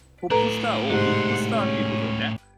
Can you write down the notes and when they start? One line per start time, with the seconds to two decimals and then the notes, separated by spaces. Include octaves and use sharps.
0.30 A2 D4 A4 B4 A#5
0.90 G#2 C3 C5 F#5
1.52 C#4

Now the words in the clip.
ポップスターを VIP スターっていうことでね、